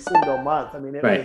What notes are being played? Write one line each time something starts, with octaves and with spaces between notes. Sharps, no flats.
F#5
A5
G5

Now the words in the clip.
single month. I mean, it right.